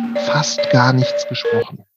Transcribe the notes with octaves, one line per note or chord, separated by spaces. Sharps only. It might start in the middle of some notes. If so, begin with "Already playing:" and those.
Already playing: A#3
D5
D5
D5
A#4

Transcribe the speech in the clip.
fast gar nichts gesprochen.